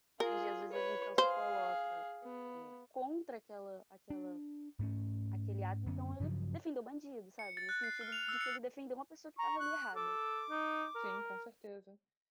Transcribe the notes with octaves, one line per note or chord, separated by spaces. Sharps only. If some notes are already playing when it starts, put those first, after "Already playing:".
F4 G#4 A#4
B4 C#5
G#4 C5 F5
B3
D4
G#2 A3 C#4
F#2 D3 B3 C#4
G2 C#3 F3 F#3
C#7
A6
F#6
C7
F6
F7
E6
C#7
A#5 C#6
F#6
A4 D6
D#4
A#4